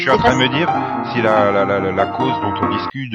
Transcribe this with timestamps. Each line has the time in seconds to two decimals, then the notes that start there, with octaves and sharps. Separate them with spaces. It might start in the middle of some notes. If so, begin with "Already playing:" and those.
Already playing: F3
0.11 G2 A#5
0.32 D#3
0.52 G2
0.68 G5
0.74 C2 G#5
0.94 A#2
1.16 F3
1.31 G#5
1.36 F2 G5
1.58 C3
1.79 D#3
1.99 G2 F5
2.20 D#3 A#5
2.42 G2
2.62 F2 C#6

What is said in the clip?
suis en C'est train de pas- me dire, si la, la, la, la cause dont on discute,